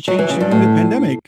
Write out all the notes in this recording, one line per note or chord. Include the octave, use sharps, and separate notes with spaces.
F#3
E3
C#3
G2
A2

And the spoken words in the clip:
change during the pandemic?